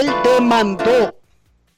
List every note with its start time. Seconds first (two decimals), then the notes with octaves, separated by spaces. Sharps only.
0.07 E3 A3 D4 F4 B4
0.79 E3 A3 D4 F4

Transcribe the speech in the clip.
él demandó